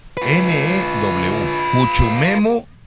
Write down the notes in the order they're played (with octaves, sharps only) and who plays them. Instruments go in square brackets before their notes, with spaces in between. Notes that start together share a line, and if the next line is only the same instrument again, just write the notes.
[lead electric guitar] F4 B4